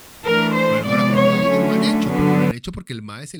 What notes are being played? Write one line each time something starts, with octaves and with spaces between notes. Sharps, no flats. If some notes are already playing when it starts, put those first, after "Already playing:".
E3 A3 D4 A#4
C5
C3 F3 G#3 B3 D5
C#5
D3 F#3 A3 C#4
D3 F#3 B3